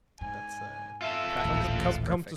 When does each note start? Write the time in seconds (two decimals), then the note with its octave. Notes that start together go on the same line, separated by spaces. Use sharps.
0.21 G#2 G#5
1.02 F4 A4 E5
1.45 D#1 A1